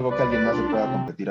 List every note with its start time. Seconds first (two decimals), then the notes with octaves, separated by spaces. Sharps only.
0.10 C2 B4 D5
0.25 C2
0.30 B4 D5
0.40 G3 G4
0.50 D4 F4
0.56 C2
0.67 D4
0.71 D#3 C4
0.86 C3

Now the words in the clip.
veo que alguien más le pueda competir